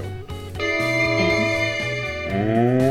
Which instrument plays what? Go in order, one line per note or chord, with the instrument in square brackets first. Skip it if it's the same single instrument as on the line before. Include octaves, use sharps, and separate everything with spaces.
[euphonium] E4 [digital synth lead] G#4 [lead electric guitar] D5 [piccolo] C7